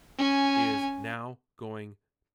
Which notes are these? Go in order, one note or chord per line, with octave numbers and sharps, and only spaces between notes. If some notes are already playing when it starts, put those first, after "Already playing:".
C#4 G#5